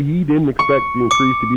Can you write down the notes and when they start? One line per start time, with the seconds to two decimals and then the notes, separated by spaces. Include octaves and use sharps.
0.59 C#6
1.11 D6 C#7